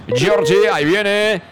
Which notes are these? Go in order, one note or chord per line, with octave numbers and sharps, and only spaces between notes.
B4
F#4
A#4